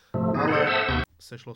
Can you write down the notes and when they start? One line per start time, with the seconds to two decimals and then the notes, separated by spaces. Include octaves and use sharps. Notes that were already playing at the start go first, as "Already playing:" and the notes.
0.14 G#2 C3 F3 A3
0.34 B3 D#4 G#4
0.48 A4 C5 F#5
0.67 C5 E5 F#5 A5 D#6 E6
0.89 D#2 C3 B3 C#6 G6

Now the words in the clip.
ale sešlo